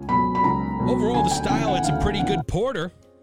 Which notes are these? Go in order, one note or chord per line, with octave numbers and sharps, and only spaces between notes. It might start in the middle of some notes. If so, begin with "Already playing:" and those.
Already playing: C#2
B2 F#3 B5
B5
C#2 A#5
B2 F#3
D2 G#5
G5
C#3 E3 G5
F#5
D2 F5
C#3 E3 F#5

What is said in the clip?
Overall, the style, it's a pretty good porter,